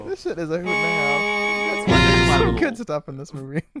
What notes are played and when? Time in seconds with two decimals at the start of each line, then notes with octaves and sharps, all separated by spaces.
0.65 G#3 C#6
1.87 A#1 C3 F#3 F4 A#5